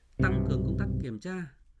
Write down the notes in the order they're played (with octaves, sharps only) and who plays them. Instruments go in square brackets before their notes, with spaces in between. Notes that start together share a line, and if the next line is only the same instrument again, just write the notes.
[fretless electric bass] B1 G2 C3